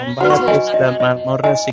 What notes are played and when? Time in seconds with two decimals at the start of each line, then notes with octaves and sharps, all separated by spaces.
0.20 F#4 B4 F#5 B5
0.30 C#6
0.33 F#5 B5
0.48 D#5 G#5
0.74 D#5
1.00 D#5
1.44 D#5 G#5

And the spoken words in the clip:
el combates, las mazmorras sí